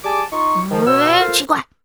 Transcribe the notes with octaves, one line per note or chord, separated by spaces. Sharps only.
G3 G4 G#4 G#5 A5 D6
D#4 F4 C#6
D#3 F3
B2 C#5 E6
F4 A4 A#4 C5 F5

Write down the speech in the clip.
奇怪，